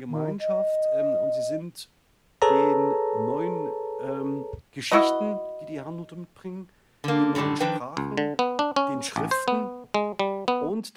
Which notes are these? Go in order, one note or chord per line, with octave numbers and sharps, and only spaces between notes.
D#3
D#5
G#4 A4 B4 C#5 A5 A#5
E4 F#4 B4 D#5
D3 A#3
F#2 A2 D3 G3 G#3
D#3 F3 D4 B4 G5
C#2
D3
B3
D4
C#4
A1
C5
B3
G#3
G3
B3